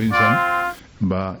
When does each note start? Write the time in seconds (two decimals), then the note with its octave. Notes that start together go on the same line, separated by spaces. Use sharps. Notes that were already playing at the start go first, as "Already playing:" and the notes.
0.11 C4 F4 D5